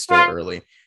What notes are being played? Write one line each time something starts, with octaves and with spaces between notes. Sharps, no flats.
F4